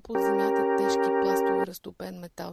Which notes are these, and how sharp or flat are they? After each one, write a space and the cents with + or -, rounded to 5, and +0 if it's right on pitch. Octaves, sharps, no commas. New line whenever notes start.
C#4 -5 G4 +0 A#4 +0